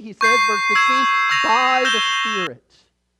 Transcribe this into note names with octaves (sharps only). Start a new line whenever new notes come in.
C#6 G6 C7
E6 G#6 E7
C#6 E6 A#6 F7
E6 G6 A#6 E7 G7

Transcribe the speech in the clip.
He says, verse 16, by the Spirit.